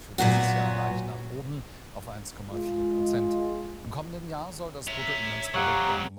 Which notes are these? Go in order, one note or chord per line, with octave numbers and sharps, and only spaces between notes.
A#2 F#3 B3 F#4
G#3 F4
C#5 E5 A#5
F2 F#3 G4 C#5 F5 F#5 A#5